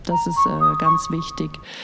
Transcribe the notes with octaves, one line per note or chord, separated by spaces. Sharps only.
A#5
C#6
D#6
C#6